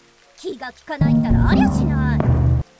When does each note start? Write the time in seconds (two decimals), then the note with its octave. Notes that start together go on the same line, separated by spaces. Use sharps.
1.01 D#3 A#3
1.30 E1 A#1 F2 A#2
1.52 G3 G#3 C4
1.67 D2
2.24 D#2 B2